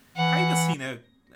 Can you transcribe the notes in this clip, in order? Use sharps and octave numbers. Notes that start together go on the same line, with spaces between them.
E3 F#5